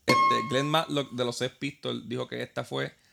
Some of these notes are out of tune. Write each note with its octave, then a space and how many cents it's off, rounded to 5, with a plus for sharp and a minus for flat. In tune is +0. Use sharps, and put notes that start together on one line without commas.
C#6 -45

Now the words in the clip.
Este, Glenn Matlock de los Sex Pistols dijo que esta fue